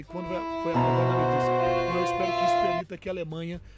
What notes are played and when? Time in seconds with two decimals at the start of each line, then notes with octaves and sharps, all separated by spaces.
0.12 E4
0.74 B2 F#4 C5 A#5
1.60 F4
2.21 F4 E5